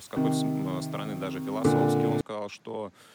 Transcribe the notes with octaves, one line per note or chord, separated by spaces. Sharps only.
C3 D#3
A#2 D3